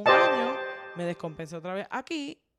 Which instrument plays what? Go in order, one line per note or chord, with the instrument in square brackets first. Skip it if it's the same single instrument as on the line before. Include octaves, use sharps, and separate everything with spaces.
[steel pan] G4 C5 D5 D#5 A5